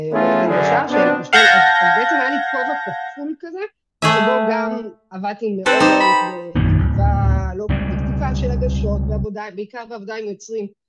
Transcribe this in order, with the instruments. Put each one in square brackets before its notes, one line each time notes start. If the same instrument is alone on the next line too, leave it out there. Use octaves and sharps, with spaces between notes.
[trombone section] A3 B3 C#4 E4 F4 G#4
F#2 D3 G#4
B2 B3 C4 D4
[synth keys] F5 F#5 A5 G6 G#6 A#6
[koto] A3 G#4 E5
[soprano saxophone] C4 [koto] A4 B4 C5
[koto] D#4 G4 C5
[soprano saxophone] B5
[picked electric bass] A#1 F#2 A#2 D#3
D1 C#2
C#2 C#3 G3